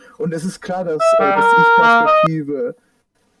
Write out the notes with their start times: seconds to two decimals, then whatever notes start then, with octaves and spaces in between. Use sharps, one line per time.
1.01 E5
1.20 G3
1.36 A#4
1.82 A#3
2.06 D#5